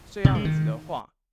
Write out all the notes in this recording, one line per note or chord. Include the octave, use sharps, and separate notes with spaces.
C3
G#3
D#3